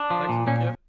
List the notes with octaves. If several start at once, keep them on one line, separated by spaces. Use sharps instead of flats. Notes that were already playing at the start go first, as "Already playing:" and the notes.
Already playing: D4
F3
A#2
A#2 C#4